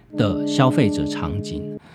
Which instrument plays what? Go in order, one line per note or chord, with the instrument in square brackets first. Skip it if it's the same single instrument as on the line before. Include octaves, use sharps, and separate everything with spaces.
[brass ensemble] D3 G#3 D4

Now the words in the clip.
的消费者场景，